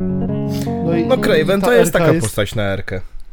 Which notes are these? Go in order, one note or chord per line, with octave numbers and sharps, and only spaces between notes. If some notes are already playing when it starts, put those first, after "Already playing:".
Already playing: F#2 F#3
C#3
A#3
C#3 G#3
F#2
F#2 A#3
C#3
A#3
C#3
G#3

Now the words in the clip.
No, i, No Craven to jest taka postać na Erkę.